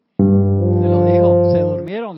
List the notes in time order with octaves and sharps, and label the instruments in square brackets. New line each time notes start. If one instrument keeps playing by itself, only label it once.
[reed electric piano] G2
[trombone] F3